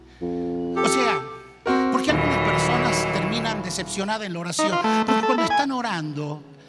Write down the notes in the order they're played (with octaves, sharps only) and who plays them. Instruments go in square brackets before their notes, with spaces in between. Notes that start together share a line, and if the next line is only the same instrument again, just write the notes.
[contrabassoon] F2
[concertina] G4 A4
[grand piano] C4 F#4 A#4
[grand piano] D#1 [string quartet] D#3 E3 F#3
[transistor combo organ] D#4
F4
A3
A3
A4
E4
G#5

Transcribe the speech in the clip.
O sea, porque algunas personas terminan decepcionadas en la oración? Porque cuando están orando,